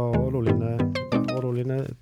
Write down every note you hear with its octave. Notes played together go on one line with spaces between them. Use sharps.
D#2 D#3 G#3
G2 D#3 G3 B3
G2 D#3 G3 B3
C5 C6
B2 G#3 C4 D#4 D5 D6
D#5 D#6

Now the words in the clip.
oluline, oluline